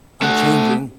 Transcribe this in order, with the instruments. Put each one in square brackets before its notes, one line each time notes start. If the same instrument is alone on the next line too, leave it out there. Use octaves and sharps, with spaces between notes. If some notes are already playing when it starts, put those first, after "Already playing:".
[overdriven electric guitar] A3 F#5